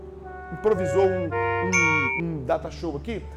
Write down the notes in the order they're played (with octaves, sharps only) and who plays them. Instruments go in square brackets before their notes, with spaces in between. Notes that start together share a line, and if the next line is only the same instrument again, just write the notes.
[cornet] F#4
[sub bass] G2 [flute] C#5
[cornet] F4 [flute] A#4
[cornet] A#4 [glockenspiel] A#5 C#7 D7 [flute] C#6